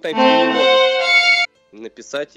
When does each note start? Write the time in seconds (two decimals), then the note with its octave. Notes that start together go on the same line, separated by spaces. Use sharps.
0.13 A3 C4
0.52 C5 F#5
1.01 F5 C#7